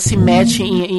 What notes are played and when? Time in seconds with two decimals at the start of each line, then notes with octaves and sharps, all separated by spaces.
0.06 A#2
0.11 G#2
0.16 E3
0.22 A#3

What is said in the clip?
se mete em.